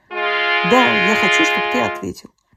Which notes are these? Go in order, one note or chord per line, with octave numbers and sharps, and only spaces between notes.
G#3 F4 G#4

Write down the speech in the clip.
Да, я хочу, чтобы ты ответил.